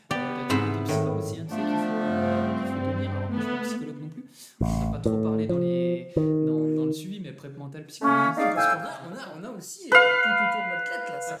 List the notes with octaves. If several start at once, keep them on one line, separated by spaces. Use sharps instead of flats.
B3 G4 D5
G#2 C4 E4 C5
A2 D#3
F3 A3 B3 D4
G2 C4
A3 B3
A1
A2
F3
D#3
A3 A#3 C#4
D#4 G#4 D5 F5
A2 F5 G5 G#5 E6
B4 F5